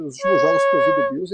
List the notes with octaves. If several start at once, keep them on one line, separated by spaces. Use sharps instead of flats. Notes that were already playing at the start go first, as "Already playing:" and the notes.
C#5